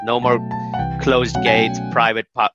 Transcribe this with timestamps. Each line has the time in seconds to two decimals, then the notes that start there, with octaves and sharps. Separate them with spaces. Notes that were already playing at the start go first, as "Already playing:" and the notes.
Already playing: G5
0.22 B2 F#3 A3 A5
0.51 A5
0.74 F#5
0.79 C2 C3 E3 G5
1.34 B2 F#3 A3 C#4 F#5
1.46 G#5
1.54 G5
1.91 E3